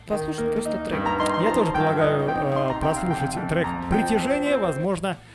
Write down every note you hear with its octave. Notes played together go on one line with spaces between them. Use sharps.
D#3
A#3
D#4
G2
A#5
D#4 C6
C6
F3 A#5
G2 G5
D#4 D#5
C3 G5
D#4 C6
A#5
C3 G5
F5
F2 G5
F2
F2 A#5
F3 G5
C4
C4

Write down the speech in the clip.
послушать просто трек. Я тоже предлагаю э, прослушать трек «Притяжение». Возможно,